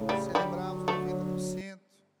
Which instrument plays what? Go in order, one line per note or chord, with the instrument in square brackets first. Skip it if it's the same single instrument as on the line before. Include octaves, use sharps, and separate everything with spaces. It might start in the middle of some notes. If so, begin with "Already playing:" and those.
Already playing: [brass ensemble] A2 C#3
[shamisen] G3
[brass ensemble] D3 F#3 [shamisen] G3
[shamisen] A3